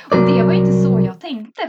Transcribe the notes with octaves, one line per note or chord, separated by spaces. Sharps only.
C2 G2 F#3 A#4 D5